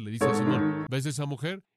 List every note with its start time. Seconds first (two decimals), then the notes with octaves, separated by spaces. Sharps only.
0.20 G#2 A4 C#5
0.47 D#3